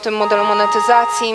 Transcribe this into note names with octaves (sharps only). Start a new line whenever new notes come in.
G#4 A#5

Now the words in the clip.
tym modelu monetyzacji,